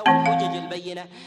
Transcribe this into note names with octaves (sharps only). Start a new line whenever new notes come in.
E3 A3 C4 A5
F5